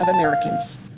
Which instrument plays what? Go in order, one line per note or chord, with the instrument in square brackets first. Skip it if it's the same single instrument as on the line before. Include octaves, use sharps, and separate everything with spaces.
[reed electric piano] A5
A5
F5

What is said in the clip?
of Americans?